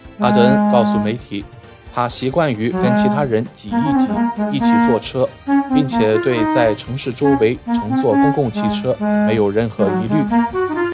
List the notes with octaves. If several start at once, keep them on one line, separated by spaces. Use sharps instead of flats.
G#3
F#3
G#3
A#3
C#4
C4
G#3
A#3
G#3
A#3
C#4
C4
A#3
F4
F4
D#4
C#4
A#3
C4
C#4
G#3
G#3
G#3
F#3
G#3
A#3
F#4
D#4
F4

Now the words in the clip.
阿德恩告诉媒体，他习惯于跟其他人挤一挤，一起坐车，并且对在城市周围乘坐公共汽车没有任何疑虑。